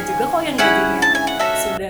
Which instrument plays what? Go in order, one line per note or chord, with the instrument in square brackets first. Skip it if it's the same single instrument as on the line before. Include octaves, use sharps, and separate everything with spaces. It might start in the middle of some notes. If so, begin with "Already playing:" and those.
Already playing: [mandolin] C#4 G#4 G#5
C#4 E4 G#4 F#5
A5
G#5
F#5
C#4 F#4 A4 E5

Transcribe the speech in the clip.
juga kok yang gajinya sudah